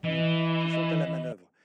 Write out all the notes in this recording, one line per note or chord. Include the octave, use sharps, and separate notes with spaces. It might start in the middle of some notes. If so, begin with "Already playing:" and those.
E3 D#5
D#5